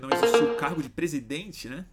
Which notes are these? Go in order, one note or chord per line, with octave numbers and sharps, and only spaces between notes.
F3
A#3
A#3